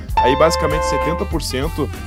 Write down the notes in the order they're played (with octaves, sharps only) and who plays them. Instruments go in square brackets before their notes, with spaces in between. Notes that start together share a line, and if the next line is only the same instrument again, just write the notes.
[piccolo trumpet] C5 [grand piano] A5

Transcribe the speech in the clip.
Aí basicamente 70%